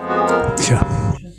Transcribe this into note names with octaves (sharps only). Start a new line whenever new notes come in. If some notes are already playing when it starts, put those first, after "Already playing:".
Already playing: F2 F3 G#3 B3
F#4
G#4
A#4
D#2 C#3 F#3